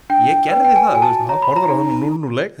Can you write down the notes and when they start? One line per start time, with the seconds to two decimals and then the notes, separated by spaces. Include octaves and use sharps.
0.10 D4 G5
0.49 B4 G5
0.65 G5
0.76 G#5
0.89 F#4
0.95 G#5
1.02 A5
1.29 C#5 A#5
1.42 B5
1.56 A#5
1.70 D#4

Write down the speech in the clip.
ég gerði það, Já, horfður á þennan 0-0 leik.